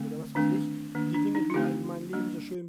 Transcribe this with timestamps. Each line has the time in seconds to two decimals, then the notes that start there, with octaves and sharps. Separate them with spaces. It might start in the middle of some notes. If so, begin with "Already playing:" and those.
Already playing: D3 A3 C4
0.35 D#3 A3 C4 D4
0.95 D#3 A#3 D4
1.14 D4
1.35 D#4
1.50 F4
1.54 D3 A3 C4 D#4 G4
2.13 G3 A#3 D4